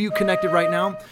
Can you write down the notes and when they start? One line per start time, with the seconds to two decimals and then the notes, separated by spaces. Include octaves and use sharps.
0.11 D#5